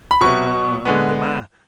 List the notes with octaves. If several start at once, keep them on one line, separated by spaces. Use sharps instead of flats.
B5
B2 F#3 B3 C#6
D3 G#3 B3